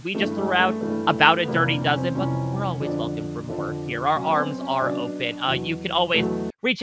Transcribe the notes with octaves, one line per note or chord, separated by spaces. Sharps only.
G2 E3 G3 A3
G#3
A3
G2 E3 G3 A3
B3
F2 C3 E3 G3 A#3
D4
C#4
C4
F2 C3 E3 G3 C#4
F2 D3 F3 D4
F2 D3 F3
B2 F#3 C#4
B3
C4
C#4
B2 F#3 D4
E2 B2 F#3
E2 B2 F#3 A3